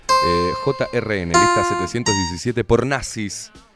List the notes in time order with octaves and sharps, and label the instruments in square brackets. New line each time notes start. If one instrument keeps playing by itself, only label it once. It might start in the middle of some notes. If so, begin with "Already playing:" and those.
[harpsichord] C5
F4
A#5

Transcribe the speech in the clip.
eh, JRN, lista 717, por nazis.